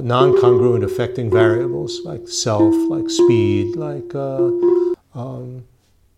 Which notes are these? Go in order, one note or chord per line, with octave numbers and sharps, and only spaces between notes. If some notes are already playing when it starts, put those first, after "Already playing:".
F#4
G4
F#4
F#4
F4
E4
F4
F4
F4
F#4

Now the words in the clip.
non congruent affecting variables like self, like speed, like uh, um,